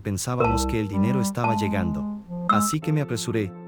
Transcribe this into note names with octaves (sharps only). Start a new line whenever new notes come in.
C2 A#4 A5
G3
G#3 A5
F3
G#3 E6